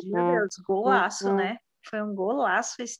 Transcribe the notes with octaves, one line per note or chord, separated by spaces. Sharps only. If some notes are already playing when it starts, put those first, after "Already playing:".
F3
G3
G3